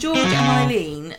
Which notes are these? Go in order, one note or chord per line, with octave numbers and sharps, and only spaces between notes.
C4
F#3
C#3